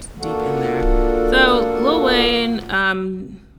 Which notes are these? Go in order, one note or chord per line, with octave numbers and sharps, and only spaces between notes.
A#3 D4 F4 F#4 A4 F#5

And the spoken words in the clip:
deep in there. So Lil Wayne, um,